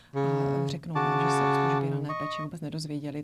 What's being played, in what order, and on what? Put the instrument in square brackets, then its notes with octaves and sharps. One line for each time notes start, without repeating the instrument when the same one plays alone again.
[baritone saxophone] C#3
[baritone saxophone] C#3 [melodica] F#4 A5 D6
[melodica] D#5 C#6